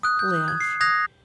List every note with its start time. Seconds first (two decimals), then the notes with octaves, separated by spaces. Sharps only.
0.03 D#6 F#6
0.19 G6
0.48 G#6
0.60 C7
0.81 D#6 F#6 G#6 A#6 F7